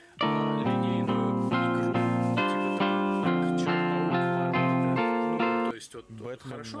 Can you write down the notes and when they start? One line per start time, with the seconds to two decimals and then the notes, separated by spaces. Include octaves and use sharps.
0.21 D3 A3 E4 A#4 D5
0.64 A#2 G3 C4
1.07 A#2 G3 C4
1.51 A#2 F3 C4 F4
1.94 A#2 F3 C4 F4
2.37 G3 D4 F4 C5
2.80 G3 D4 F4 C5
3.23 D3 F3 C4 F4
3.67 D3 F3 C4 F4
4.10 C3 F3 C4 F4
4.54 C3 F3 C4 F4
4.96 A#3 F4 A4 C5
5.40 A#3 F4 A4 C5